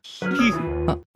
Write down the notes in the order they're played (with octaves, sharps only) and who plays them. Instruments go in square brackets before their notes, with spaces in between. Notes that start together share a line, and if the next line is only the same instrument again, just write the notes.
[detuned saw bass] F#3 [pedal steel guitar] B4 F6
[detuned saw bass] E1 [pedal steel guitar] C#5 D#6 E6
[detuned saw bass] E3 [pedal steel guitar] F4 B4
[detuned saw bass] D#2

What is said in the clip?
ひふ。あ